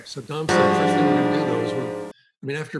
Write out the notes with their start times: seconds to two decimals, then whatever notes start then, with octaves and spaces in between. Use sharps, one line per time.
0.49 G#2 F3 G3 D4 F#4